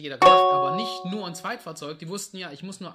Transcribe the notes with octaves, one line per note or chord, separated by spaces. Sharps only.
F#4 C#5